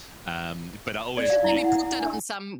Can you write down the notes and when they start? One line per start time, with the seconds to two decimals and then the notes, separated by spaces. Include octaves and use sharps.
1.17 D5
1.30 F5
1.44 E4
1.64 F#5
2.00 D4